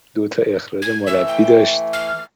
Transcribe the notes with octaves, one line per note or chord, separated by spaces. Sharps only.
G#6
E3 A3 E6
G5
F6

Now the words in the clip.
دو تا اخراج مربی داشت